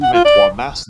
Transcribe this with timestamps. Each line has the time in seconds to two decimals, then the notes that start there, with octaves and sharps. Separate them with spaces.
0.03 F#5
0.14 F4
0.25 D5